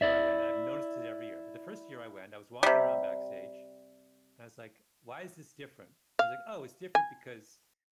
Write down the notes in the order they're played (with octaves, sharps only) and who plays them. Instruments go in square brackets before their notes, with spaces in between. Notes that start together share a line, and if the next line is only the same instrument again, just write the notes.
[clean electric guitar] E4 D5 E5
[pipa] C3 G3
[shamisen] F5
G#5